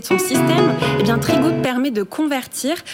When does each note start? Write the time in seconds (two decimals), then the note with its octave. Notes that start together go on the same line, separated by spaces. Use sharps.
0.11 F#4
0.34 C#3 E3 B3 E4
0.58 G#4
0.81 D#2 C#3 G#3 B4
1.28 C#2 B2 A3 E4 E5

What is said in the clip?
de son système, eh bien, Trigo permet de convertir